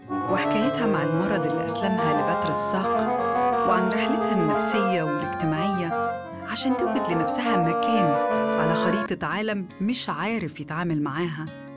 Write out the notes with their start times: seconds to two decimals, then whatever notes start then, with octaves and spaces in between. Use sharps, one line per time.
0.09 G2 F#4
0.18 G#2
0.26 A#2 D4
0.35 C#3
0.44 D3 E5
0.61 D3 C5
0.71 D3
0.78 D#3 C5
0.95 E3 C5
1.12 C#4
1.29 A#3
1.47 A#3
1.64 A#3
1.80 A3 A5
1.97 A#3 G4
2.14 G#3 C5
2.32 F5
2.48 F4
2.65 F4
2.82 A#3 G#4
2.95 A3
3.00 G#4
3.06 B3
3.17 A#3 C#5
3.34 B3 F#4
3.52 A#3 F#4
3.68 A3 A#4
3.86 A#3
4.02 G#4
4.20 G#4
4.37 G#4
4.47 G#3
4.54 A3 F5
4.71 A#3 C5
4.89 C5
5.06 F4
5.22 G5
5.39 D#5
5.56 G4
5.73 G5
5.90 A#3 F5
6.08 C5
6.24 E4
6.41 F5
6.59 C4
6.68 B3
6.76 A#3 C4
6.85 A3
6.93 G#3 A4
7.10 A#3 C4
7.28 D4
7.44 A#3 D4
7.61 A#3 D4
7.79 D4
7.95 D5
8.13 B4
8.29 A3 D5
8.47 B4
8.65 F4
8.81 C#5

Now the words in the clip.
وحكايتها مع المرض اللي أسلمها لبتر الساق وعن رحلتها النفسية والاجتماعية عشان توجد لنفسها مكان على خريطة عالم مش عارف يتعامل معاها